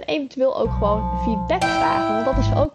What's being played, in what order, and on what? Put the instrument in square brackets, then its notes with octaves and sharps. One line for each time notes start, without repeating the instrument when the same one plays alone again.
[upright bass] B1 [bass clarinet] F3
[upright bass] A2 [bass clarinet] E4 [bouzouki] G5
[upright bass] G#1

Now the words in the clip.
En eventueel ook gewoon feedback vragen. Want dat is ook